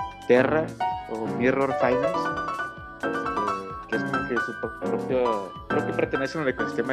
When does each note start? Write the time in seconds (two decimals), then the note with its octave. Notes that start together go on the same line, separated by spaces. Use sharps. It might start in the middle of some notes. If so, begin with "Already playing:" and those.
Already playing: G5 B5
0.36 A#2 A#3 C#4
0.80 F#5 A#5
1.25 C#3 G3 A#3
1.70 D5 F#5
1.81 C#5 E5
1.92 B4 D5
2.03 C#5 E5
2.14 E3 B3 D4 B5 D6
2.25 D6 F#6
2.37 D6 F#6
2.48 C#6 E6
2.59 D6 F#6
3.03 E3 A#3 C#4 E6 G6
3.14 D6 F#6
3.25 C#6 E6
3.37 B5 D6
3.48 C#6 E6
3.92 C#3 G3 C#4 G6
4.14 E6 G6
4.36 D6 F#6
4.82 B2 G3 A#3 C#4
5.25 B5 D6
5.70 A#2 G3 B3 D4 E6 G6
6.15 E6 G6
6.59 D3 A#3 C#4 D6 F#6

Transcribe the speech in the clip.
Terra o Mirror Finance, este, que es como que su propio, creo que pertenecen al ecosistema